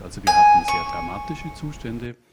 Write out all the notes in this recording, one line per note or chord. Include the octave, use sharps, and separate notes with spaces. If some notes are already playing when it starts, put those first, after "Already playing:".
G#5
C#6